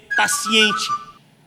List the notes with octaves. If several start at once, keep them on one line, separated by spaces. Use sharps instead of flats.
G#6
F#6
D6
E6
F#6
D6
E6
D6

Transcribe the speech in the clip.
paciente.